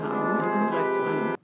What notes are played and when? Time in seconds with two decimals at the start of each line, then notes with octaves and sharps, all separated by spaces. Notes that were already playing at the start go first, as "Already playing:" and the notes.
Already playing: C3 F3 G#3
0.09 B3 D4
0.40 G#4 C5
0.71 G4 B4
1.02 C3 F3 G#3